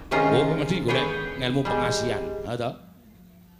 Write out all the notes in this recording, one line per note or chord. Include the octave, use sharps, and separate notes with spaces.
C3 D#3 G#3 C#4 F4 A#5
B3 G#4 C#5 G5
G3 G#3